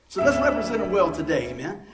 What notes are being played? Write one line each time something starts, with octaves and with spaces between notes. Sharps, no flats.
D2 E5